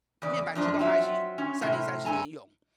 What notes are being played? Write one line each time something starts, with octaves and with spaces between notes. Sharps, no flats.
E2 C#3 D5
F#2 F3 D4
F#3 C4 F4 E5
C#4
A2 C3 F4 E5
G2 A4 G#5 A#5